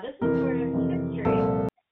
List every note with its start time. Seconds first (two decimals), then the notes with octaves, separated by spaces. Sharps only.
0.21 F2 C3 E3 A#4
0.73 F2 C3 E3
1.25 C2 A#2 F3 A4